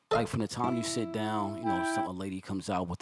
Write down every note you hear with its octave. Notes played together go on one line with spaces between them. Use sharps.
A4 D#5 F5
E4
E4 G5